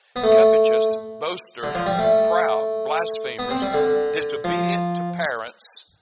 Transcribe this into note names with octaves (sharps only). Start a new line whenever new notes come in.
B3
A3
D3
F3
G3
A3
B3
C4
G3
D3
F3